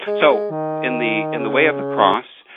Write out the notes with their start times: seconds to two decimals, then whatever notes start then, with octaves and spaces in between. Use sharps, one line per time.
0.07 G#3
0.29 G#3
0.51 D#3
1.38 C#3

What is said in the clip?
So, in the in the way of the cross,